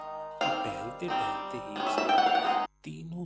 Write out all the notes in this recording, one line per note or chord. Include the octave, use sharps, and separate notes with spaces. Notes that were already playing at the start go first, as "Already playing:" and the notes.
Already playing: D#3 G#3 D#4
D#3 G3 C4 F5
G3 C4 D#4
D#3 G#3 C#4
E5
E5
G5
F#5
F5
F#5
D#3 G#3 C4 D#4